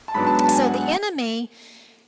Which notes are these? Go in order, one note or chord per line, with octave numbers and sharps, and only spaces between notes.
A5
G#2 F#3 B3 D4 B5
A5
A5
G#5
F#5